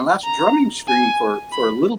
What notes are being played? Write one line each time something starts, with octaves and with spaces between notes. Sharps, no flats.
A#5
G#5
B5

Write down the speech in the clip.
last drumming stream for, for a little